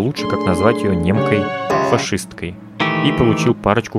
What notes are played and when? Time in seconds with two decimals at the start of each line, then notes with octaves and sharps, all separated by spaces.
0.18 A3 D4 G#4 C6
1.16 C#3 G4 C#5 F#5
1.70 C#2 G4 E5
2.80 D#3 E3 A3 G4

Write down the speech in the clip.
лучше, как назвать ее немкой-фашисткой, и получил парочку